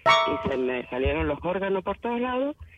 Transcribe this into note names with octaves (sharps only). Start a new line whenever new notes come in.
E5 A#5 C#6 D6